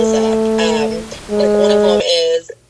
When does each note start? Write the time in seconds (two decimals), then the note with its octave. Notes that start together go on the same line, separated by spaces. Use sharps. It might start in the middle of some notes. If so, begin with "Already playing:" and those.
Already playing: A3
1.30 G#3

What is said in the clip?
is up. Um like one of them is